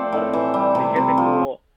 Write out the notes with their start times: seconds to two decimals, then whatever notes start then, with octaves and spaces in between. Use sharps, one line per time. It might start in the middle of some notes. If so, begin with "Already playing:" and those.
Already playing: F3 A3 C4 A4 C5 D5
0.12 A2
0.33 E3 E5
0.54 G3
0.75 C3
0.96 C3
1.18 F3